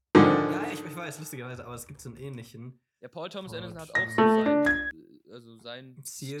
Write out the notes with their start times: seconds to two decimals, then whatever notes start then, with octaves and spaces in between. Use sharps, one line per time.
0.15 G#2 D3 D#3 F3
3.95 A#6
4.18 A3
4.46 D4
4.66 G#6